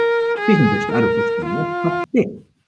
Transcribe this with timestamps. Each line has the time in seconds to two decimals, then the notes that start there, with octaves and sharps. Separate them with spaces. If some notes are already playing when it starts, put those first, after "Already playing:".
Already playing: A#4
0.38 G#4
0.92 A#4
1.46 F4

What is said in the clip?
製品としてあるクッションを使って、